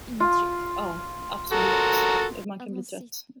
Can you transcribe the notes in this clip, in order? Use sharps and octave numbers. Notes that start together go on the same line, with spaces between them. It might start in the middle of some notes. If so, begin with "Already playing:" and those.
F4
F#4 A4 A#4